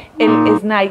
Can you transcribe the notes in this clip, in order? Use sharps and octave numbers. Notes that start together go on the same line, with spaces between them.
D#4
A#2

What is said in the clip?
el SNAI.